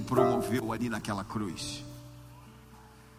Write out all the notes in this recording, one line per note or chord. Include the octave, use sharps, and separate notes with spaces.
F4 G4 D#5 E5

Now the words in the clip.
promoveu ali naquela cruz.